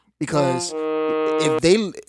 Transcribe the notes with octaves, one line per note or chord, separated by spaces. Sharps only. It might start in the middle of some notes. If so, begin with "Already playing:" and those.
F3
D#3